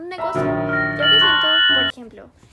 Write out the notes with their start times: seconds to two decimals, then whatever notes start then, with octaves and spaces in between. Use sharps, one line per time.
0.18 E5 A#5 B5
0.34 A#1 D#3 F#3
0.69 F6 A#6
1.00 F6 A6 F#7
1.21 A5 C6 C#6 F#6
1.69 F#2